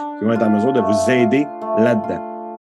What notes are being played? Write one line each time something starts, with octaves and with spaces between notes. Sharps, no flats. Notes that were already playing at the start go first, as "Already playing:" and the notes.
Already playing: D4
F4
A3
F4
A3
F4